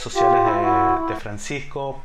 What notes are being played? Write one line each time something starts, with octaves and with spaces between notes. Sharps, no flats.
F4 G4
E4
F4
E4 F#4
E4